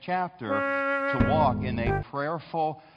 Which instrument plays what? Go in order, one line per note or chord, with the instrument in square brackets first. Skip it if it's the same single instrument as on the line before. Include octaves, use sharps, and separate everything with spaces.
[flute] C#4
[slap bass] D#1 G#2 B3
[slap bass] G1 [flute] G4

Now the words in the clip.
chapter, to walk in a prayerful,